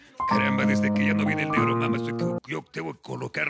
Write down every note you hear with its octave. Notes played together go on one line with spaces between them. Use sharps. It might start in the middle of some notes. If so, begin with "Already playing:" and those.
C6
G#2 A#5 D6
G#2
G#2
D#3
D6
A#2 C6 D#6
A#2
F3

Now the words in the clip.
Caramba, desde que ya no viene el negro mama, estoy co- yo tengo que colocar